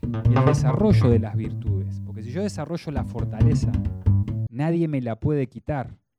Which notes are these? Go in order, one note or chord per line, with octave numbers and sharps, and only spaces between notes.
A#2
A2
A#2
C3
D3
D3
A#2
A#2
A2
G2
G2
A2
G2
G2
A2
A#2
C3
A#2
G2
F#2
G2
A2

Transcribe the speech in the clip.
El desarrollo de las virtudes. Porque si yo desarrollo la fortaleza, nadie me la puede quitar.